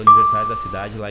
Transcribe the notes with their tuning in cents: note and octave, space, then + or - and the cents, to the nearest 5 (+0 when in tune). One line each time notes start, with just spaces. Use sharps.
D6 +0